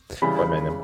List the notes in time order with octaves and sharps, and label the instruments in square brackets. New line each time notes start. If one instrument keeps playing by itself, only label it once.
[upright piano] C#3 E3 G3 B5